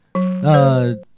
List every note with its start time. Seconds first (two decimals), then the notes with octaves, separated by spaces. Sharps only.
0.15 F#3
0.54 C5